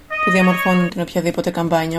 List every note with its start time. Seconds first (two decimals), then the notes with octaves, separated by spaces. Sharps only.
0.11 D#5
0.42 C#5